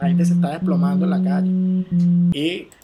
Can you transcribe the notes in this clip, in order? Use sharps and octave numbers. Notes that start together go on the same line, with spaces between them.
F3
F#3
F3
F#3
F3